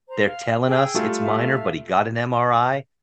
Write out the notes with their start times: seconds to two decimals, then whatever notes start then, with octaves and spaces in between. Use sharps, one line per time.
0.09 C5 A#5
0.26 F5
0.66 G#4 G5 E6
0.94 G3 A3 F4
1.21 A4 E5 F5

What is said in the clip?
They're telling us it's minor, but he got an MRI.